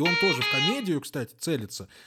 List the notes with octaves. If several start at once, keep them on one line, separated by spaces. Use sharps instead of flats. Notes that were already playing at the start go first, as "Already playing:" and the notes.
A#4
G#4